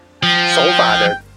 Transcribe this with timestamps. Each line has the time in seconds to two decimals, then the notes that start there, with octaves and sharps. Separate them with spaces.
0.23 F3 G5
0.68 G5